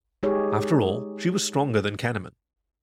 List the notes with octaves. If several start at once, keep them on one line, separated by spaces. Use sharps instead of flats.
G#3 D#4 G4 G#4 C#5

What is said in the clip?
After all, she was stronger than Kenneman.